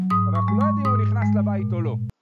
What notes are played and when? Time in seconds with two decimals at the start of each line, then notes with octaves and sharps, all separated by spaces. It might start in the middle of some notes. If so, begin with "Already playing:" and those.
Already playing: F#3
0.10 G#2 D#6
0.35 C#6
0.48 G#3
0.61 C#6
0.85 G#2 D#6
1.22 G#3
1.60 A#2